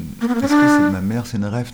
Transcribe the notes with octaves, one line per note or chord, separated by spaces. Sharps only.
A#3
B3
A#3
C#4
D4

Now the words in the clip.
Est-ce que c'est ma mère, c'est une rêve?